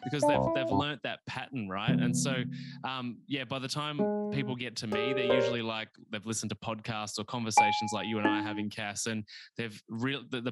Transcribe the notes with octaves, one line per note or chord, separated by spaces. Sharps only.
F#5
D4
C2
E4
G2
C#3 F3 A#3 B3
G#3
G3 G#4
A#4 C5 C#5
G#5
D#4